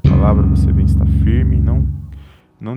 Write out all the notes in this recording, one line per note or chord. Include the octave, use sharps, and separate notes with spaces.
C#2 F#2 C3 D#3